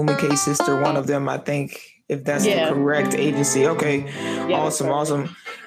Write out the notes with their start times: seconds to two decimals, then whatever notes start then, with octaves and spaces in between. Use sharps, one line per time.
0.08 C#4
0.30 G4
0.60 F4
0.85 D#3
2.29 F2 C3 F3 A3 F#4 D5
2.92 C#3 G3 C4 G4 D5
3.28 C3 A3 G#4 A4
3.76 C#3
4.14 A2 E3 G#3 C4 E4 G4